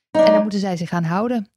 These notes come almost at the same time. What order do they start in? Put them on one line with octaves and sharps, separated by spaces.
D#4 D4 F#3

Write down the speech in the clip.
En daar moeten zij zich aan houden.